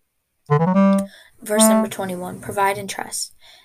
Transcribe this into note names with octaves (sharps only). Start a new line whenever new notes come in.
D3
E3
F#3
G3
A3